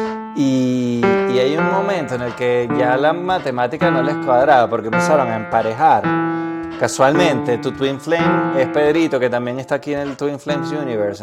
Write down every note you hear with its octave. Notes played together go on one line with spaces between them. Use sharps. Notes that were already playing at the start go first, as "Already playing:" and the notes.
Already playing: A3
G3
F3
D3
E3
F3
E3
D3
E3
F3
E3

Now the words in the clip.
Y, hay un momento en el que ya la matemática no les cuadraba porque empezaron a emparejar. Casualmente, tu Twin Flame es Pedrito, que también está aquí en el Twin Flames Universe.